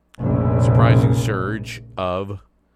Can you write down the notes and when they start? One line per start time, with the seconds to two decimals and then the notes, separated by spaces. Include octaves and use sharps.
0.20 F1 A#1 C#3